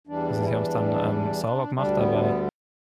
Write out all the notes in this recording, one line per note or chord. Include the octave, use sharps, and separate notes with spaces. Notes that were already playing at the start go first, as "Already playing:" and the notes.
E2 E3 G3 D4
E4
D4
D2 D3 G3 D4
B3
D4
B3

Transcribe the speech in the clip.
Also sie haben es dann ähm, sauber gemacht, aber